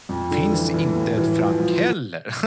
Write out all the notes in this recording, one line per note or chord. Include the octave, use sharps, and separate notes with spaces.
F2
D3
E3
E3
A2
E3
F3
F3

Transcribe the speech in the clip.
Finns inte ett Frank heller?